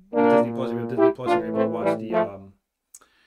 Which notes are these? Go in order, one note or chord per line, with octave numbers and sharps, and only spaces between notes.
A#2 A#3 D4
E4 G4
A2 E3 D4 F4
A3 C4
E3 G3
F3 A3